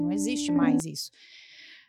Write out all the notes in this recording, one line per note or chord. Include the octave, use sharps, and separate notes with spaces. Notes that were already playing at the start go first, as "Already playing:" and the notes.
Already playing: D4
D4
C#4
B3